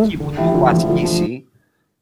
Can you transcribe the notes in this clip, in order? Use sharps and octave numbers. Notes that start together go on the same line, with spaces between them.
D3
F3 A3 E4 G4
D3 F4
F3 A3 F4
E4
D3 F4
F3 A3